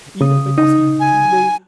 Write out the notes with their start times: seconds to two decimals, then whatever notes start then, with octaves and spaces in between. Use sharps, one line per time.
0.21 C#3 D#6
0.58 D#4
1.00 G#5